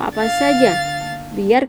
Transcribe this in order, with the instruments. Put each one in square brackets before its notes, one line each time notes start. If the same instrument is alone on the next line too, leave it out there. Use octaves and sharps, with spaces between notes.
[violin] F5 A6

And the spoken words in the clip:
apa saja, biar